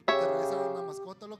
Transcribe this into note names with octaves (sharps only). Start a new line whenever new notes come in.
C#3 G4 C#5 E5